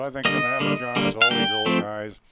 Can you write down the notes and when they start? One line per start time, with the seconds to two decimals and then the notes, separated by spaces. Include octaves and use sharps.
0.25 D3 G3 A#3 D#5
0.60 D3 G3 A#3
0.96 D3 G3 A#3
1.22 F5
1.30 D3 G3 A#3 G5
1.66 F3 A3 C4